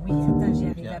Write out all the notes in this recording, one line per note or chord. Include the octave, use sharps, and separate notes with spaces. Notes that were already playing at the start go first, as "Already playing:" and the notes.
D3
D#2
D#2